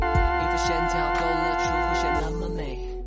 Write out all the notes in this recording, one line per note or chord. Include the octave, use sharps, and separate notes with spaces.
F4 F5 F#5 A5 C6